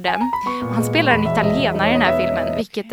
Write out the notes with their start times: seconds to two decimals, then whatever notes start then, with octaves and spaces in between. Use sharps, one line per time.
0.08 G#5
0.21 A#5
0.33 B5
0.46 B3 C#6
0.62 A#2
0.78 G#3
0.94 G#3
1.10 E2 B5
1.26 E1 E5
1.43 E1 D#5
1.58 E1
1.75 D#4
1.83 C#5
1.90 D#4
1.95 D#5
2.05 B3 E5
2.21 B3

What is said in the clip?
den. Och han spelar en italienare i den här filmen, vilket